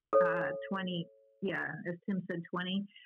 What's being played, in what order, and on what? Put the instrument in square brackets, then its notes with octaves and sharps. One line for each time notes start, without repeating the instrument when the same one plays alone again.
[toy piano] A4 C#5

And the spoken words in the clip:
uh, 20 yeah, as Tim said, 20.